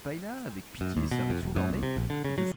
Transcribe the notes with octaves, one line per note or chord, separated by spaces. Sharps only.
F#2
D#2
B2
F2
E1
F#2
C2
C3
A#1
D3
C#3
F#3